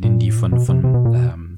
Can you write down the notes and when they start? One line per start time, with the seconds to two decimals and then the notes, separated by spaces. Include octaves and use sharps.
0.04 A#2
0.24 A2
0.37 A#2
0.52 B2
0.69 C3
0.84 C3
0.94 B2
1.05 A#2
1.16 B2